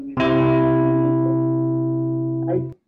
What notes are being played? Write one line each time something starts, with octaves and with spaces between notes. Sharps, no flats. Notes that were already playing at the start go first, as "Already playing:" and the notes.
C3 E4